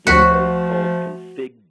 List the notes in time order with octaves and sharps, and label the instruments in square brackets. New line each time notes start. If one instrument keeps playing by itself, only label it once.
[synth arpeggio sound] D2 B6 C#7 [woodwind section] F3 A3 [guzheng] F#4